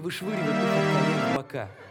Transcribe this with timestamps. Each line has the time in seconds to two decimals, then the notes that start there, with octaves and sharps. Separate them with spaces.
0.18 D#3 G3 A#3 E5
0.61 E5
1.03 A2 E3 A3 C4 F5